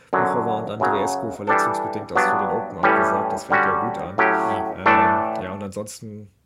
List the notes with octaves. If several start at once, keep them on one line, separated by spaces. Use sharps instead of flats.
F#2 D3 F#3
F#2 C#3 F#3
E3 G3 D4 A4
G2 F#3 B3 D4
A2 E3 G3 C#4
D3 G3 C#4 F#4
A2 F#3 C#4 G4
A2 E3 A3 D4 A4